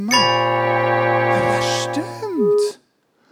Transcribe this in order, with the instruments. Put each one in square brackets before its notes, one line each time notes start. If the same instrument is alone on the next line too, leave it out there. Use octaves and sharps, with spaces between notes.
[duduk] A#2 [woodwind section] C4 G4 C#5 [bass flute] C#4 [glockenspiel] B5 A6 C#7
[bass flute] G#4